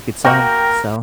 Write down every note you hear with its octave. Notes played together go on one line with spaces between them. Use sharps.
A#3 F#4 A#4 G5 G6 A#6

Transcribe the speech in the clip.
could sell him, sell